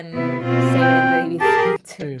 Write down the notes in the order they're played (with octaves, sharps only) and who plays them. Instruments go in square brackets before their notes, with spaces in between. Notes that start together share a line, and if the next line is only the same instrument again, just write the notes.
[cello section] C3 B3 E4
B2 C4 F4
[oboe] G5
[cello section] G4 G#4 A#4 [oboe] A5